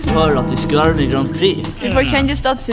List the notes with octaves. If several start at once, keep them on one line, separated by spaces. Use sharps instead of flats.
D2 G2 D#3 E3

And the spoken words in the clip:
få høre at vi skulle være med i Grand Prix. Vi får kjendisstatus